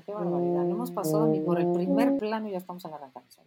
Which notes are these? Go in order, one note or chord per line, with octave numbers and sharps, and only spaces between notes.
F3
D#3
F3
C#4